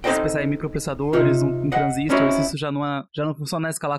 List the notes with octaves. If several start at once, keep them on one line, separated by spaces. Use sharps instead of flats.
C4 D#4 A4 C5 D#5 G5
C3 D#4 F4
D#5 F#5
C4 C#4 D#4 E4 F#4 C#5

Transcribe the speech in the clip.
Se pensar em microprocessadores, em transistores, isso já não é, já não funciona na escala